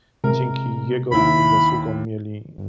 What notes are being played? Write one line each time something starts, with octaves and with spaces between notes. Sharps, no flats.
C3 G#3 A#4
D#2 E4 B5